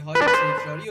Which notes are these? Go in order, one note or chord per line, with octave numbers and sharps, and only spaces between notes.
B4
D4
B4
C5